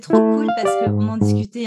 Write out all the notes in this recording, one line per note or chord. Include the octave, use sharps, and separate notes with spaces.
A3 E4
F5
G4 D5 F5
G#2
G#2